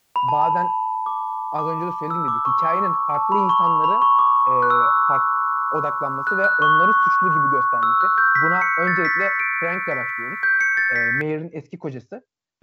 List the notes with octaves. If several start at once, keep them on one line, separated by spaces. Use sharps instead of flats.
B5
A5
B5
D6
D6
E6
D6
C#6
C#6
A5
B5
C#6
B5
B5
C#6
D6
F#6
E6
F#6
F#6
C#6
C#6
E6
F#6
G6
B6
C#7
A6
B6
C#7
D7
B6
G6
C#7
A6
B6